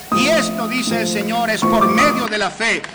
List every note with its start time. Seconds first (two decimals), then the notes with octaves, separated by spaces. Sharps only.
0.12 A2 F3 D#6
0.87 A2 F3
1.62 A2 F3 C#6
1.81 D6
1.99 D#6